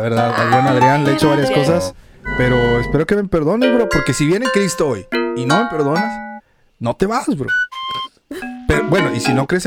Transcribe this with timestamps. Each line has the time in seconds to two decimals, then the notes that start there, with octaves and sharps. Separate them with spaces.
0.17 B3
0.38 D#5
0.52 G5
0.67 D4
0.81 A5
1.05 D#4
1.21 D#4
1.42 C4
1.67 F#2
2.26 G1 C3 G#3 A#3 B5 F#6
3.62 F4 A4 C5 D5
3.91 C6 F6 G#6 B6 C7
4.45 C5 C6 G6 A6
5.12 B3 F4 A#4
5.50 F5 G#5 C#6 F6 G6
5.95 A3 G#5 F#6 B6
7.48 F#6
7.72 C6
8.42 B3
8.72 G#3 A3 D#4 F#4
8.98 C#4 F4 A#4 D#5
9.25 A3 B3 D4 G#4 G5 G#5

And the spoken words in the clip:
verdad, al buen Adrián. Le he hecho varias Adrián. cosas. Pero espero que me perdones, bro. Porque si viene Cristo hoy y no me perdonas, no te vas, bro. Pero bueno, y si no crees